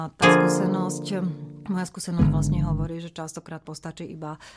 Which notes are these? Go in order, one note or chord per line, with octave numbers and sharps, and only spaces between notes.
D3 F3 A#3 F4 G#4
G#1 D3 G#3 B3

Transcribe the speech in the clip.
tá skúsenosť, moja skúsenosť vlastne hovorí, že častokrát postačí iba